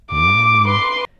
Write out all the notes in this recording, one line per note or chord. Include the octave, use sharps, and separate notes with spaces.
D6
B4 C6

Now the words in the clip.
うーん